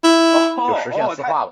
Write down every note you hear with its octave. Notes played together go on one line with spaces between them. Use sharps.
E4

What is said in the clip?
哦，就实现四化了。